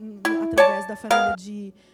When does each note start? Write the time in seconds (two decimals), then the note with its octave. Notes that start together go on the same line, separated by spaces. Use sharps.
0.25 E4
0.58 C#5 D5 A5
1.10 G#3 B3 A#4 F5